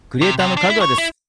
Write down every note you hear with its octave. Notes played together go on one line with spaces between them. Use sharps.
C3
C3
D4
E4
C#5
E4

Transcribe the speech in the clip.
クリエイターのかぐわです。